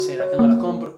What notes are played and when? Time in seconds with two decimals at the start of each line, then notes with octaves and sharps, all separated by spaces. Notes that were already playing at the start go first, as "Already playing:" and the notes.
Already playing: F#4
0.20 C#5
0.39 A#3